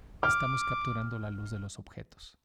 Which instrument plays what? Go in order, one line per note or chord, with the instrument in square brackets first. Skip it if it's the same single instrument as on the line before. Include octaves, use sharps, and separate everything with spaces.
[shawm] D6 [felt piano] F6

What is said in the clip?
estamos capturando la luz de los objetos.